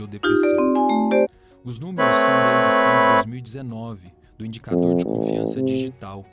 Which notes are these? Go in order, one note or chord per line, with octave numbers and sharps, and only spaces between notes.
D#4 F4 G4
D5
C4
G#5
A3
G4 C5 D5
A3 C4 B4 C#5 B5
F2
A1
C3